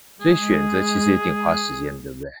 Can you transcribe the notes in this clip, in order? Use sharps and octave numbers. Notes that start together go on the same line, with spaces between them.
G#3 G#4